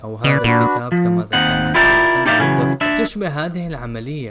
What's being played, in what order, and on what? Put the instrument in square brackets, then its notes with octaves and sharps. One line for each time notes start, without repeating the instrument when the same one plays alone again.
[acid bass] C#3 [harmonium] B4 D5
[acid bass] A#2 [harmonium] D4 F#4 B4
[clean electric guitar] F3
D#2 C4 D#4 F#5
E4 F4 G4 A#4 D5 E5
D#4 G4 D5 E5 F5
C#3 E3 F#3 C#4
D4 E5